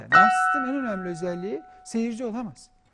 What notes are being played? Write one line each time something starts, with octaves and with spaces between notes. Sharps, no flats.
F#5 E6 F#6 A#6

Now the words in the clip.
zaten. Narsistin en önemli özelliği seyirci olamaz.